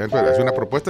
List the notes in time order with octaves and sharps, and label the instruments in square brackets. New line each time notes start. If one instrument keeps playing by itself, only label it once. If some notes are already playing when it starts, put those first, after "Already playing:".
[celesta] E5
G5
G4
C5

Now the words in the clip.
Pues, hace una propuesta.